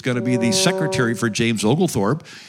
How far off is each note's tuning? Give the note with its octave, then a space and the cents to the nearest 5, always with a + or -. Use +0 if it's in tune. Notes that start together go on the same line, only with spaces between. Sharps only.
F#3 +45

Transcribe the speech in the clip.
going to be the secretary for James Oglethorpe.